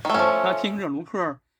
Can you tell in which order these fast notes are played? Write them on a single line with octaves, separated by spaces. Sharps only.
D#3 A3 C#4 F3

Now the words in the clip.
是，那天行者卢克